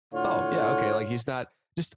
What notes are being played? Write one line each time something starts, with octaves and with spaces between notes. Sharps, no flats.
A2 D3 F4 C#5 F#5